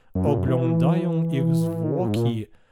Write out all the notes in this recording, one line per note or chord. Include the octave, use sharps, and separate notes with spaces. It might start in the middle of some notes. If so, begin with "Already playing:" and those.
F#2
A#2
F#2
E3
D#3
C#3
A#2
G#2
A#2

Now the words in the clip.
oglądają ich zwłoki,